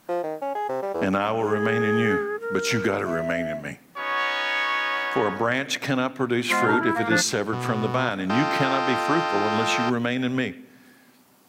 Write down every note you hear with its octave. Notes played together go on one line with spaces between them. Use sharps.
F3
D#3
C#4
G#4
C3
G3
E2
G#4
A#4
E5
B3 C#4 D#4 F#4 C#5
F3 G#3 B3 F4
D#2 B2 D4 D#4 F6
E4
A#3
F3 D4
B2
F4 A4 D#5 G5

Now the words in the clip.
And I will remain in you, but you got to remain in me. For a branch cannot produce fruit if it is severed from the vine, and you cannot be fruitful unless you remain in me.